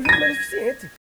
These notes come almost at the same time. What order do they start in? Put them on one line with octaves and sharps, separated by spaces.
D#7 A#6 G#6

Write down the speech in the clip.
o jeito mais eficiente.